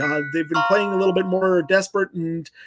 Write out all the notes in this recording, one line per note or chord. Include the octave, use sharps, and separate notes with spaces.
F#6 B6 C#7
F5 A#5 C6 C#6 F6